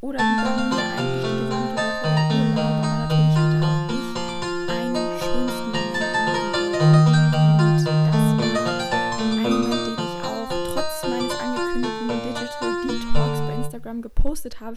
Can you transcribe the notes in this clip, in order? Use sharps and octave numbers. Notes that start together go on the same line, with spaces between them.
A3 A5
F5
C4
F5
F3 C5
D5
C3 F5
A3
C4
D#4 A5
D#3
A#5
A3
D#3
D#4
D#3
F4
F3
A#3
F3 C6
D6
F4 C6
F3
D#4
F3
A#3
F3 A#5
A5
D#4
A5
F3
A#4
F4 D5
D#5
D#3
D#5
A#3
G5
D#3
F4
D#3
A3
A#2 D5
D#5
F3 F5
G5
A#2 A5
C6
A3
D6
A#2
D#6
D#6
D#4 D6
F3
C4
F3
D#4
F3
D6
D4 C6
F4
A3
A#2
D4
F4
A#3
D3